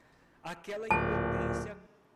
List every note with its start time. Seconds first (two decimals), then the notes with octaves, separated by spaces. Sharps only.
0.91 D1 A#2 A5